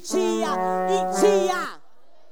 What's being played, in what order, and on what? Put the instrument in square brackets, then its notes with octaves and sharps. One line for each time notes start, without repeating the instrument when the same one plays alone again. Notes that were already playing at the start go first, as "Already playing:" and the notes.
[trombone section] A3
F#3
G3